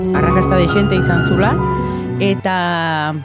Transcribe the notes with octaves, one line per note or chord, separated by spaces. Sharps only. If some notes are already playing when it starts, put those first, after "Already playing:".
Already playing: F#3
C#2 D#6
C#6
C#3 D#6
D#6
C#2 F6
B2 F#6
F6
C#2
D#6
F#3
B5
B3
B2